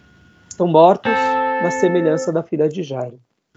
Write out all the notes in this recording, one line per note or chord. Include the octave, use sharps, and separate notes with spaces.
C4 A4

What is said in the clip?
Estão mortos na semelhança da filha de Jairo.